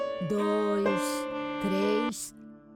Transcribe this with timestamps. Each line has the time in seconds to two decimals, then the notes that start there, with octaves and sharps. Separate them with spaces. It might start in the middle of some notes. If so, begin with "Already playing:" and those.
Already playing: C#5 D5
0.37 D#4
0.86 D4 C5
1.33 D4
1.82 B4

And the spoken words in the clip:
dois, três.